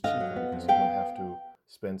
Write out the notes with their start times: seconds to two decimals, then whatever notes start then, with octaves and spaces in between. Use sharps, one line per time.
0.04 D3 D#5 F5
0.20 F#3
0.36 B3
0.52 F2
0.68 B3 F5 G5